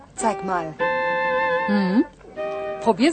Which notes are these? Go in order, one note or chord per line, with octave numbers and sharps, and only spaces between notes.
G4
C5 A5
G4 D#5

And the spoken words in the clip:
Zeig mal. Probier